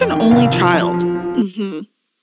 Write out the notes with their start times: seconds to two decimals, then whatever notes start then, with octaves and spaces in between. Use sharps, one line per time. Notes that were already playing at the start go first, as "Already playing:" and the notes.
Already playing: F2 G5
0.11 D#3
0.31 C2 F5
0.52 F3
0.73 F3
0.94 F3
1.15 F3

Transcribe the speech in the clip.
an only child hmm